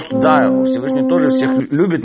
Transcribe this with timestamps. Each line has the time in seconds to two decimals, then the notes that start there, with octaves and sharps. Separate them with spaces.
0.12 C3 G3 C4
0.83 C4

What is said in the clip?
что да, Всевышний тоже всех любит,